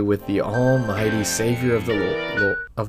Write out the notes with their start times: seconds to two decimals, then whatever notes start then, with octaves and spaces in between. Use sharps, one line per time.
0.19 G3 A3 C4
0.54 G6
0.98 F2
1.52 C#7
1.91 E3 B3 A#4 D5
2.37 F#6